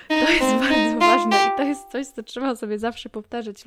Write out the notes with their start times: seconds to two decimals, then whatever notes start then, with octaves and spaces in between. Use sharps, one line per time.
0.10 D#4
0.40 C4
0.71 D#4
1.01 F4
1.31 G4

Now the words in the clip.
To jest bardzo ważne i to jest coś, co trzeba sobie zawsze powtarzać.